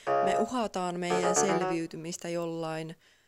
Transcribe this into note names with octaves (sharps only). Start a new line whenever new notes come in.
C#2 C#3
D2 D3
C#2 C#3
D2 D3
E2 E3
F#3